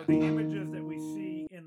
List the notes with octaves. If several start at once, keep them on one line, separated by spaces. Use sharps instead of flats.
D#3